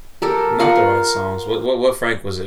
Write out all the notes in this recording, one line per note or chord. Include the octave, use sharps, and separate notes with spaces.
G4 A4 A#4
F4 A#4 F5 F#5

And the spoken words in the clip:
Not the right songs. What what what Frank was it?